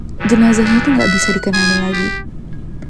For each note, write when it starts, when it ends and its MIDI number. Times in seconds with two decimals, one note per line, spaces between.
0.19 0.96 46
0.19 0.96 52
0.19 0.96 54
0.65 0.87 62
1.00 1.35 76
1.00 1.48 90
1.53 1.99 65
1.53 1.78 80
1.53 1.99 87
1.93 2.19 67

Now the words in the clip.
jenazahnya itu nggak bisa dikenali lagi.